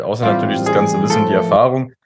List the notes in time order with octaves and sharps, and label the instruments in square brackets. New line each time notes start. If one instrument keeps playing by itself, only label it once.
[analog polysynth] A2 E3 G3 C4 [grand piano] F4
[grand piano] G#4
[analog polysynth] A2 F3 A3 [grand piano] A4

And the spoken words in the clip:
Außer natürlich das ganze Wissen und die Erfahrung.